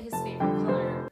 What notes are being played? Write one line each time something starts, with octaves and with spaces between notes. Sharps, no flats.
F1 A5
F2 D3 G3 G5
F1 C5